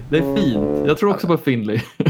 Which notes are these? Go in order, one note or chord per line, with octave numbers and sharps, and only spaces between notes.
C#3
D2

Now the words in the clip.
Det är fint. Jag tror också på Findley.